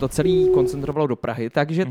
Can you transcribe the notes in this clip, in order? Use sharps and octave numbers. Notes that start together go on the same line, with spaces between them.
F#4